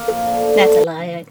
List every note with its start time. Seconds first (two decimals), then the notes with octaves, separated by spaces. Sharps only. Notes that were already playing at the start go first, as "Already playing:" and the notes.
Already playing: A#3
0.09 F3
0.26 D3
0.43 D3
0.59 A3